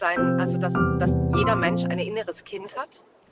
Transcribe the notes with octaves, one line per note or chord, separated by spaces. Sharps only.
C3 F3 C4 E6 G6
C3 F3 C4
E2 C3 G3 D6 F6
E2 C3 G3
A#2 F3 C4 F4 D6 F6
C6 E6
D6 F6
A#2 F3 C4 F4